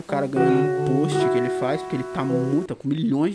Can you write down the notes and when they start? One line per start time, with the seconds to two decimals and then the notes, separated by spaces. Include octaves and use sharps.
0.09 G3
0.36 E3 F#4
0.50 D3
0.63 C#3
0.77 D3
1.12 F#4
1.20 E4
2.29 E3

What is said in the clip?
O cara ganha num post que ele faz, porque ele tá muito, tá com milhões